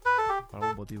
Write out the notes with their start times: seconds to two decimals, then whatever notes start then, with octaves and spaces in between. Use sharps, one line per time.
0.06 B4
0.18 A4
0.29 G4
0.61 A4